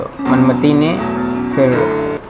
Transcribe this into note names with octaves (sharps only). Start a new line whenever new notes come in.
C#4
E2 B2 F#3 B3
E2 B2 F#3 A3
B3
C#4
E4
F#2 D3 A3 E4
D4